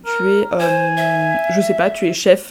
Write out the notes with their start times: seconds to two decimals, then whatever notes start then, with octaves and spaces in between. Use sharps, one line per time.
0.06 A#4
0.60 C5 G#5
0.97 E5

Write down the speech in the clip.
tu es, euh, je sais pas, tu es chef